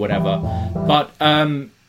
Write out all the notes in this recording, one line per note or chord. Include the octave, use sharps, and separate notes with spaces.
E3 G3
F2 A2
E3 G3